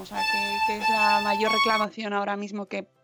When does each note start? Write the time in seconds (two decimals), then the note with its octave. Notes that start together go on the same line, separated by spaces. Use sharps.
0.17 A5
0.83 A5
1.47 C#6